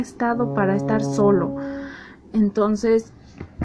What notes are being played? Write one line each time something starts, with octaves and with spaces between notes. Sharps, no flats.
C#3 C#4